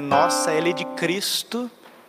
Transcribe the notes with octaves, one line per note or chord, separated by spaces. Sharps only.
C4 D4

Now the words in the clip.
nossa, ela é de Cristo.